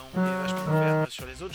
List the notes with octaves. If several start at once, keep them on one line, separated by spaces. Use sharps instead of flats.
F#3
D#3